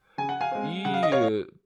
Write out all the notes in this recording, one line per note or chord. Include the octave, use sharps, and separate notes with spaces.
C#3 G#5
F#5
F5 G#5
G#3 C4
C#3 F#5
F5
D#5
C#5 F5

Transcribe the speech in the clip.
и